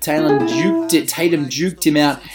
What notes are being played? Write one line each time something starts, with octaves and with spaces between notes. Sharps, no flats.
F4
G#4
E4
E4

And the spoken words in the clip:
Tatum juked it. Tatum juked him out.